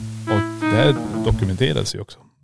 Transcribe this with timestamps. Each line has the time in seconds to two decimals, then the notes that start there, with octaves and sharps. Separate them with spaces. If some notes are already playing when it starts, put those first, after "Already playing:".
Already playing: A2
0.28 E4
0.62 D#4
0.95 A#2
1.05 G#2
1.13 A2
1.30 A2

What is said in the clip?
Och det här dokumenterades ju också.